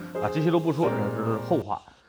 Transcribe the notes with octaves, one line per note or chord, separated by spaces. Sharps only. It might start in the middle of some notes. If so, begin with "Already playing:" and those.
Already playing: G2 F3 C4
G#4 C5
A#2 G#3 C4 G4 A#4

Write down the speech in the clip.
啊，这些都不说，这这是后话。